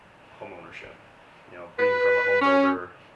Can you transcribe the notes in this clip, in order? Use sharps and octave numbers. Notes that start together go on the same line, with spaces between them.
B4
C#4